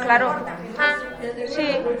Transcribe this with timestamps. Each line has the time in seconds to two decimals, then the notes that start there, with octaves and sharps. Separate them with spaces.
0.79 D4